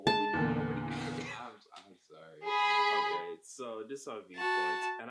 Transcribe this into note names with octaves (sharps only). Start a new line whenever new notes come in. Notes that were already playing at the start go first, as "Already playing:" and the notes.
G#3 G#4 A5
E2 A#2 D3
G#4 B5
F#4 A5